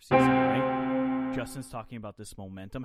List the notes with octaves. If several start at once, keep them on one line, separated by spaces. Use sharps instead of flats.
D2 C3 C4 G5